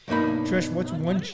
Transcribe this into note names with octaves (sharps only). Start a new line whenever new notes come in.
B1 G2 A#3 D#4 B5